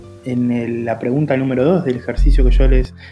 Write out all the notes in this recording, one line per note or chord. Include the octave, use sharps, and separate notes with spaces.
F1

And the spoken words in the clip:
en la pregunta número 2 del ejercicio que yo les,